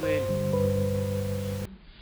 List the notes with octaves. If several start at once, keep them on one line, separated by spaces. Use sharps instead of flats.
G2 C5
D3 G3
G2 B4